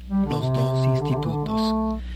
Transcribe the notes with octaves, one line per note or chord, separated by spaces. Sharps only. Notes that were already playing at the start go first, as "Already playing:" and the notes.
G3
D3
C3
D3
C3
D3
E3
D3
A3